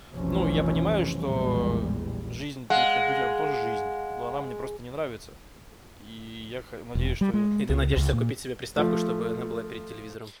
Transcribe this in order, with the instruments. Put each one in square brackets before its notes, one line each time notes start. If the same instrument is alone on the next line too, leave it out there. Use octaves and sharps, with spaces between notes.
[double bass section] F1 B1 C3 E3 F3 C#4
A#1 E2 A2 G3 G#3
[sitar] G#3 [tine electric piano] F5 F#5
[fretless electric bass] E1
G3
G#3
C#2
C#2
A#2
[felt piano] F3 A3